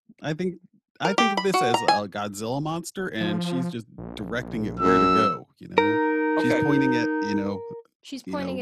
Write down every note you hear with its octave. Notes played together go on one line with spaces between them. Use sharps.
A#4
G4
B5
F#4
A#5
G#5
F3
A#1
F#2 E6
D#4 A#4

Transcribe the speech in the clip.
I think I think of this as a Godzilla monster, and she's just directing it where to go. You know, she's okay. pointing at you know She's You know, pointing